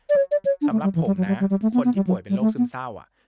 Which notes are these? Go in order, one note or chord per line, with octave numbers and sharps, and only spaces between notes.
D5
C#5
D5
C#5
D4
A3
G3
E3
G3
F#3
G3
G3
G3
A3
B3
B3
G3
F#3
G3
A3
B3